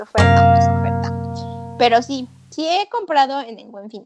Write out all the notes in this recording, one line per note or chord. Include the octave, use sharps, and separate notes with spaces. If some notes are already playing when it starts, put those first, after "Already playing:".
F#2 C3 A#3 F5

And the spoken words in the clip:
oferta o no es oferta. Pero sí, sí he comprado en el buen fin.